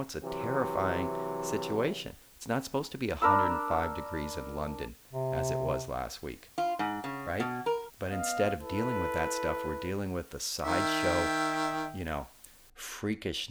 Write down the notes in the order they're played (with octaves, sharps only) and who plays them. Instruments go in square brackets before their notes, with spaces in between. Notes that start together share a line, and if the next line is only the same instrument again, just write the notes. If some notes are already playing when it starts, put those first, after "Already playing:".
[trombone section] C3 E3 F#3
[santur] D4 A#4 B5 E6
[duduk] C3
[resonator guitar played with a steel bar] F4
G#2
C#3
B2
A#4
[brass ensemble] B3 D#5 F5
E4 A4 B4
[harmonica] D#3 E5 G5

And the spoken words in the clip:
it's a terrifying situation. It's not supposed to be 105 degrees in London as it was last week, right? But instead of dealing with that stuff, we're dealing with the sideshow, you know, freakish